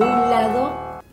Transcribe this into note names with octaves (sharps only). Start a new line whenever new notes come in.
D#1 F#5 E6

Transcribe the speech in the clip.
un lado,